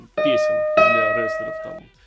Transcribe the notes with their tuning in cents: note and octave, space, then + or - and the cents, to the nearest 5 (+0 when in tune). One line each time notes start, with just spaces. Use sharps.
D#5 -25
D#5 +40